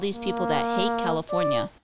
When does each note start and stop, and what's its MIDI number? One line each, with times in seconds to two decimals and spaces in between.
0.13 1.16 58
1.30 1.63 74